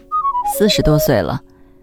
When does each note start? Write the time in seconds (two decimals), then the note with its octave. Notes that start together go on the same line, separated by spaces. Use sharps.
0.12 D#6
0.23 C#6
0.33 B5
0.44 G#5
0.54 C#5
0.66 D#5
0.74 C#5
0.82 D#5